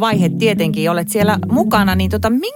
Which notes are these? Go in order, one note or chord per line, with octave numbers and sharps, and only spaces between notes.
C#3 F3 A#3
G#3
G2 E3 F#3
G#3 A3
A#1 G3
F2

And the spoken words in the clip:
vaihe tietenkin. Olet siellä mukana, niin tota,